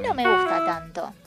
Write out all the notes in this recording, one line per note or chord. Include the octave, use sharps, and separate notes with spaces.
F#4
E4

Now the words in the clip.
no me gusta tanto.